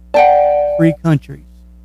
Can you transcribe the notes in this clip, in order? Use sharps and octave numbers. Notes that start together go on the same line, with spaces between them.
D5 F#5 G5 A5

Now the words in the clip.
free countries.